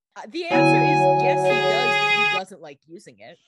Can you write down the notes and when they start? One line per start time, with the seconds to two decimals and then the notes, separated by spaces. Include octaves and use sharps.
0.52 D3 F#3 B3 E4 G#5
1.46 G#4